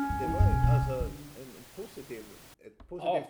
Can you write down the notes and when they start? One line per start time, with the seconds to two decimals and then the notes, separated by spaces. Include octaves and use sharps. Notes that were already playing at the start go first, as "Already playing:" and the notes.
Already playing: C#4
0.10 F#2
0.28 F#2
0.40 G2
0.52 B2
0.64 B2
0.82 C#3
1.00 D3